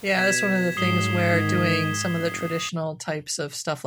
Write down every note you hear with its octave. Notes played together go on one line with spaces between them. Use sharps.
B2 G#6 B6 E7
G#2 F#3 D#6 C7 G7
D#3
F1